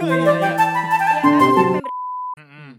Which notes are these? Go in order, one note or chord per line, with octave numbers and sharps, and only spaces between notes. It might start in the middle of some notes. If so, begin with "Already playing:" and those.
Already playing: E3 E4
C5
D5
G5
A5
B5
A5
G5
A5
D3 D4 C6
C3 C4 C6
F#3 A5